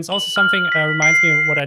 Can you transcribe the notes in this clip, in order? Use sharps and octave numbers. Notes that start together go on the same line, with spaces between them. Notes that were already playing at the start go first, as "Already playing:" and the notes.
F#7
F6
B6
C7